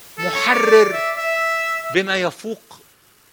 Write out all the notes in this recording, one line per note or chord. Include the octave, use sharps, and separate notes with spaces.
A4
C#5
D5
D5
E5
E5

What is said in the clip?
محرر بما يفوق